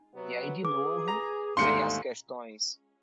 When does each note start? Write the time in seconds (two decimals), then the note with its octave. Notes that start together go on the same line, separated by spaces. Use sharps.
0.14 C3 F#3 B3
0.63 G#4 B4 D6
1.08 A#5
1.57 D#2 G#2 D3 G3 A3 C6 C#7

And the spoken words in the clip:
E aí, de novo, vem as questões